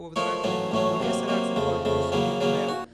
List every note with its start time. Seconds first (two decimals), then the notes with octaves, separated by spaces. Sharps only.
0.16 F3 A3 D#4 A#4 C#5
0.43 A1 A2 F#3 A3 C#4
0.71 A1 A2 F#3 A3 C#4
1.00 C3 F#3 A#3
1.28 C3 F#3 A#3
1.56 F2 C#3 A3
1.85 F2 C#3 A3
2.12 C#3 F#3 A#3 C#4
2.40 C#3 F#3 A#3 C#4
2.69 F#4